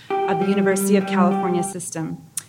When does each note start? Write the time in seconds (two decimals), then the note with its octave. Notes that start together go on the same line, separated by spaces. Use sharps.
0.10 G4
0.41 G3
0.71 G3
1.01 G3
1.31 G4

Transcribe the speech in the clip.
of the University of California system.